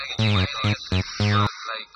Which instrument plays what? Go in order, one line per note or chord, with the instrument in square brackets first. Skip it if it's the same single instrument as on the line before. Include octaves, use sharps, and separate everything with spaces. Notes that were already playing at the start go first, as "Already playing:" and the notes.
[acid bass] A2
G#2
F#2
G#2
F#2
G#2